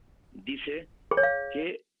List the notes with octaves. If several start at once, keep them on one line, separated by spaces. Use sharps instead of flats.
G#4
C#5
F5